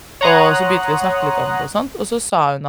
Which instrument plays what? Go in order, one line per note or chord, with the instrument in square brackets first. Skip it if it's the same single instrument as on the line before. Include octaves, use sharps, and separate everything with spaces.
[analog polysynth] C#5 F#5 A#5 C6 D#6 F#6